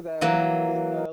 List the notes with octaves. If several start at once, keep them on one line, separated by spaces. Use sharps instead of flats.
E3 F#3 A#3